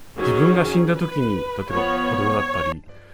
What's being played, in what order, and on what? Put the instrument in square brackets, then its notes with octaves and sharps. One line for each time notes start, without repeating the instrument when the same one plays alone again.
[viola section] D#3 F#3 C#4 G#4
B4
F3 B3 C#5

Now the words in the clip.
自分が死んだ時に例えば子供だったり